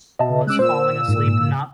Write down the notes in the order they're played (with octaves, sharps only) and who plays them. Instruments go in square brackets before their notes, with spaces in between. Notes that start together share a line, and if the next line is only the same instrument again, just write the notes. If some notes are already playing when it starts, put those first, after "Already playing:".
[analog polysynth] B2 [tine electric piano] D#5 E5 A5
[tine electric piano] G#3 C#4 [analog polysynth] D6 E6 F#6
[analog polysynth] A#2 E6 [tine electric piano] C5
[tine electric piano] G#2